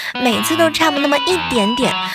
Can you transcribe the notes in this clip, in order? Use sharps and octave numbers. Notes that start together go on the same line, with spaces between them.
B3
A2
F#4
C#4
B4
E2
B5
F#3